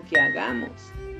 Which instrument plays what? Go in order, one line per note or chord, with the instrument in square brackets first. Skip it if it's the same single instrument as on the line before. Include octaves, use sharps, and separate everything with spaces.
[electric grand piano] A#6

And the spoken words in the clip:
que hagamos.